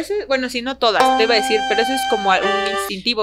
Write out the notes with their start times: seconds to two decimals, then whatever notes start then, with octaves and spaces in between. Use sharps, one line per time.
1.00 C4 G5
2.40 G4 D5